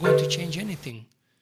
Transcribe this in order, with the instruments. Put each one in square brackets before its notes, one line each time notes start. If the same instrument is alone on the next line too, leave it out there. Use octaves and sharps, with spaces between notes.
[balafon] D3 G4 A4 B4 D#5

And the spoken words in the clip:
going to change anything.